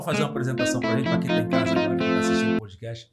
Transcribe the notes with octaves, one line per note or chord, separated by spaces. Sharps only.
G#3 A3
F4
C4 D#4
A3 E4
F3 E4
D#4 F4
C4 E4
E4
D#4 F4
A3 C4
F4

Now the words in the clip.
fazer uma apresentação pra gente, pra quem tá em casa agora, quem tá assistindo o podcast?